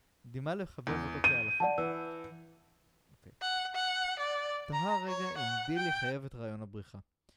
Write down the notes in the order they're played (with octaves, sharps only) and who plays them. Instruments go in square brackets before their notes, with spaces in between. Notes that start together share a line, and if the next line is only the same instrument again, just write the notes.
[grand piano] E2
[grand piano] G6 [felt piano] D#7
[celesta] D5 F#5 A5
[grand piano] E3 [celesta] E6
[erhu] F#5
F#5
D5
A#5
C#5
F#5
G5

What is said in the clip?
דימה לחבב אותו כהלכה. אוקיי. תהה רגע אם דיל יחייב את רעיון הבריחה.